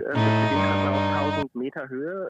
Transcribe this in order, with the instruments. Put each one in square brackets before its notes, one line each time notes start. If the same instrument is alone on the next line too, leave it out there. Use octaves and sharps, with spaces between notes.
[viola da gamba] A2 [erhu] D#4
[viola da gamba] G2
[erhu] D#4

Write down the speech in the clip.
Ja. Ähm, das beginnt gerade mal auf 1000 Meter Höhe.